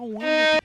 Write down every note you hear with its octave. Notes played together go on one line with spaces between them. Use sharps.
D#4